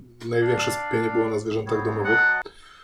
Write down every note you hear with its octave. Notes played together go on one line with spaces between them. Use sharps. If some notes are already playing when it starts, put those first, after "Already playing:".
D4 D5 F5
B3 C4 C#5
F#3 D#5 F#5 A5